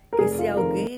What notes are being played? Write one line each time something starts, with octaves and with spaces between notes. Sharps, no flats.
A#4
F1 G#4
F4
F2 D#3 A#4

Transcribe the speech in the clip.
que se alguém